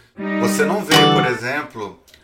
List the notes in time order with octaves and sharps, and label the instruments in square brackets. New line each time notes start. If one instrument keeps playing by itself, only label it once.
[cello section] G3 D#4
[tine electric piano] D3 E3 G3 [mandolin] F#4 F#5 D6 [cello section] A4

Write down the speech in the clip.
você não vê, por exemplo,